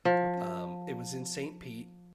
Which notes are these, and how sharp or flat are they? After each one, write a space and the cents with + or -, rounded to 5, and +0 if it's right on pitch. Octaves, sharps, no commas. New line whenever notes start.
F3 +20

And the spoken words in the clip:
okay. Um, it was in St. Pete,